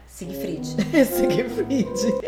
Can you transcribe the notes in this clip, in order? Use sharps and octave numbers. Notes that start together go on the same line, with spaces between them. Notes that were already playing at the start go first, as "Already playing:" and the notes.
C#3
D#3 B3
G#3 C4 F4 C5
A2 E3 A#3 B3
C#2 B4 C5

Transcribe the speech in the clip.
Siegfried. Siegfried.